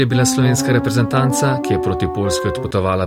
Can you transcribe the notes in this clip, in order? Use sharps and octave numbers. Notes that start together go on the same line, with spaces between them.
C4
C#3
C#4
B3
D4
F#4
C5
C3